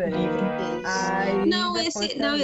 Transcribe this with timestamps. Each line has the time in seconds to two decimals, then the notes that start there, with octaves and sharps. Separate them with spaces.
0.10 D#3 A#3 D#4 B4
0.93 F3 B3 F#4 A#4